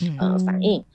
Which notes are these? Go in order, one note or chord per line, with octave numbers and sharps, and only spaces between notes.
F#3